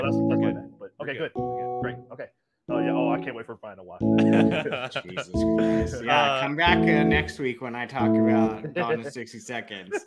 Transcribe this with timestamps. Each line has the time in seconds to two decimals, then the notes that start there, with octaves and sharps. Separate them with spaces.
0.03 A2 E3 C#4
1.36 B2 B3 F#4
2.69 E3 C#4 F#4
4.01 A2 E3 A3 C#4
5.34 E2 B2 A3 E4
6.66 E2 E3 A3 F#4
7.99 A2 A3 E4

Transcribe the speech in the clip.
So that's, We're good. bad. But okay, good. We're good. great. Okay. Oh yeah. Oh, I can't wait for Brian to watch that. Jesus Christ. Yeah, Uh, come back uh, next week when I talk about Gone in 60 Seconds.